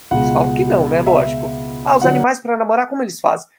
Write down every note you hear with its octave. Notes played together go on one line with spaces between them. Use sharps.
C#2 B2 G#3 F#5
E5
D3 F#3 F#5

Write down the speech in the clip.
Eles falam que não, né? Lógico. Ah, os animais para namorar, como eles fazem?